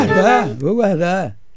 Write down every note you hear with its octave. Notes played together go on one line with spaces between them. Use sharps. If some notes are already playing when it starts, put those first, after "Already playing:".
G#3 A4
G#4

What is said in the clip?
guardar, vou guardar.